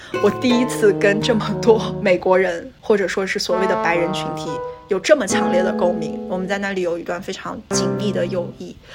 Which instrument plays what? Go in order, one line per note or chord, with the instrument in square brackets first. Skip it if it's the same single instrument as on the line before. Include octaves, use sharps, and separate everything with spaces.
[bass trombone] A2 [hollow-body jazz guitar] F#4 C5
[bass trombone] D#3 [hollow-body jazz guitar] A4 C5 E5
[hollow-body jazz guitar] D#2
[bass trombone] F#3
[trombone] A3
D#3
B4
[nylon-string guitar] A3 B3 G#4
[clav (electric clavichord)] C3 G3